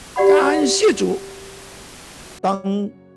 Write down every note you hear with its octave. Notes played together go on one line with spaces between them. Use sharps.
F#4 G4 D5 F#5 B5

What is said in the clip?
感谢主，当